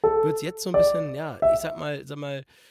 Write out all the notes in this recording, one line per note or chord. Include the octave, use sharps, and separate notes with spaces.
A4
D5
E5